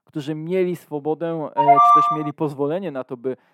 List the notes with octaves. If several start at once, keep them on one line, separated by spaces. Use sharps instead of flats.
A#5
F5
D6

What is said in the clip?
którzy mieli swobodę, czy też mieli pozwolenie na to, by